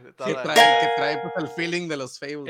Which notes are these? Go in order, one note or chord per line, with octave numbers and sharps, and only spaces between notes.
A#4 F5 F#5 G#5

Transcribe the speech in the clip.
que trae, que trae pues el feeling de los Fables.